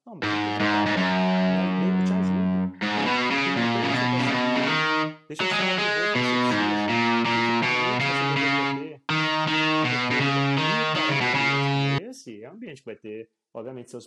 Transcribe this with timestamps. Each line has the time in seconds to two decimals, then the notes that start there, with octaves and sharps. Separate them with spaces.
0.23 G#2
0.60 G#2
0.86 G#2
0.97 F#2
2.83 G#2
2.98 C#3
3.06 B2
3.31 C#3
3.56 A#2
3.83 C#3
3.93 B2
4.19 C#3
4.30 B2
4.55 C#3
4.67 D#3
5.40 F#3
5.51 G#3
5.60 F#3
5.78 G#3
6.15 B2
6.51 G#2
6.89 A#2
7.25 A#2
7.63 B2
8.00 C#3
8.37 C#3
9.10 D#3
9.48 D#3
9.85 B2
10.11 B2
10.21 C#3
10.58 D#3
10.96 D#3
11.09 C#3
11.21 B2
11.35 C#3